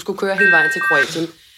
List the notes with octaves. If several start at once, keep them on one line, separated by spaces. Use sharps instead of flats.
G6 A#6 E7
D6